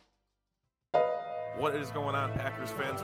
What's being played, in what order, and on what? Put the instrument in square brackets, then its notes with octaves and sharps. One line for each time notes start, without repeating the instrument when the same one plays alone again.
[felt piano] B4 D#5 F5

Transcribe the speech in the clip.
What is going on, Packers fans?